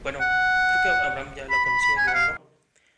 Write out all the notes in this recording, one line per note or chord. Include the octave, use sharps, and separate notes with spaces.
F#5
B5
B5
B5
G#5
F#5
F5